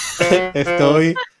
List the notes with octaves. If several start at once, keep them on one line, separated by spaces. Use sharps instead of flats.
F3
F#3
F3
D#3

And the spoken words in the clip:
estoy,